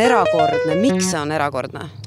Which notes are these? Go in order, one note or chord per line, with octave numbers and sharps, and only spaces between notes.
A#4
D#5
F5
B4
C#5
F#3